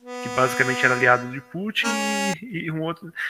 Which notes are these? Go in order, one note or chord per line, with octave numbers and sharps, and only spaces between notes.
B3
A#3 C#4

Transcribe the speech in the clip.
que basicamente era aliado de Putin e, e um outro.